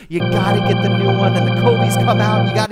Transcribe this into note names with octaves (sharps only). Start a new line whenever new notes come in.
A#2 F3 G3 G5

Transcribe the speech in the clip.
You got to get the new one, and the Kobe's come out, and you got